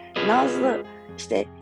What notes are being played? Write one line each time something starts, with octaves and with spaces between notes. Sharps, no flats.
F4 G#4 B4 D#5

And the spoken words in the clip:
Nazlı işte